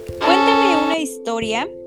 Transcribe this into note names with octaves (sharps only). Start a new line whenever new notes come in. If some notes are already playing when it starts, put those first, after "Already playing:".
C#4 A4